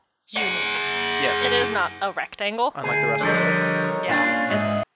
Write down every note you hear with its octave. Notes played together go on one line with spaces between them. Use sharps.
G#4 F#5
D2 G#4
D3 F3 G3 A#4 C#5 D#5
A#2 C#4 D4 F4
G#2 D#5 E5 F#5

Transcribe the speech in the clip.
unique. Yes. It is not a rectangle, Unlike the rest of the world. Yeah, it's